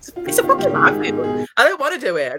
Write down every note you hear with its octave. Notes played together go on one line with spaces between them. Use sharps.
F4
D#3 G4
D#3 F4
G#2 G4
G#2 G#4
G#2
G#2
B2 G#4